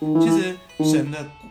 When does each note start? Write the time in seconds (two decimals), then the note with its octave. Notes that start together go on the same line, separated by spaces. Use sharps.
0.02 D#3
0.15 E3
0.27 E3
0.80 D#3